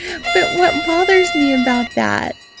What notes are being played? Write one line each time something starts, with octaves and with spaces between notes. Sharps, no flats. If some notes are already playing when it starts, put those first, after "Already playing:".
F5
F5